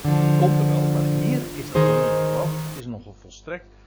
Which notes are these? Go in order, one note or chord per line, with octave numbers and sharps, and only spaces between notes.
D3 F3
D#3 D#4 G#4 C5